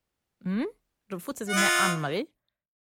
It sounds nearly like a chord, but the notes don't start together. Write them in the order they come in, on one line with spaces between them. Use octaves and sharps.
F#5 D#5 F4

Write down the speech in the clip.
Mm. Då fortsätter vi med Ann-Marie.